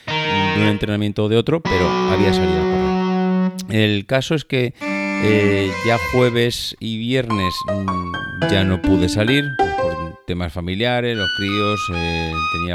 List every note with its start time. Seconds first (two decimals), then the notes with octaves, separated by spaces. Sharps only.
0.08 D#4 A#4
1.65 F#3 B5
4.81 G3 D4
5.66 B4 C5
7.30 C6
7.68 D#5
7.88 C#6
8.14 G6
8.42 E3
8.84 D4
9.28 G6
9.59 G4
9.78 C5
11.16 F#6
11.51 D#6
11.94 G#5
12.35 D#6